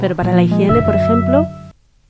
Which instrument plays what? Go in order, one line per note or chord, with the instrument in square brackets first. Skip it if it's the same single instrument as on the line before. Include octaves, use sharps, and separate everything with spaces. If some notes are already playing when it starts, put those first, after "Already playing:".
[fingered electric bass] A#2 F3
[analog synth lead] G#3
[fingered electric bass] F#1 A#2 D3 [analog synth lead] E5
[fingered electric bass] F#2 D3 F#3